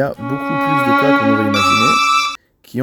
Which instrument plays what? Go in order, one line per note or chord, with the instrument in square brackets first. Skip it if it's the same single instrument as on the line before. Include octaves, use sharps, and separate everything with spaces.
[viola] C#4
[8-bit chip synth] D6 E6